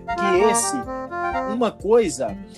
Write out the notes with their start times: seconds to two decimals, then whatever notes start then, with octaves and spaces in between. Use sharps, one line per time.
0.08 F5 A#5
0.17 F4
0.24 G5 C6
0.39 A#3 A#5 D6
0.63 G4
0.86 C4
1.11 F4
1.23 G5
1.34 C4 F5 A#5